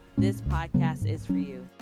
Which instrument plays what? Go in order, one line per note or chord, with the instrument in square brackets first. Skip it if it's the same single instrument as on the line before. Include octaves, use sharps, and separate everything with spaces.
[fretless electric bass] A2 G#3 C#4
C#2
C#3 F#3 B3
G#2
F#3 C#4